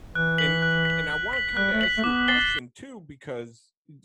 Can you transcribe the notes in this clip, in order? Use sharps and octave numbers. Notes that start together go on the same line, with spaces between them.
E3 F#6
B6 F#7
F#6
B6 F#7
F#6
B6 F#7
G3 F#6
A3
B6 F#7
A3
B3 D6
A6 C7 G7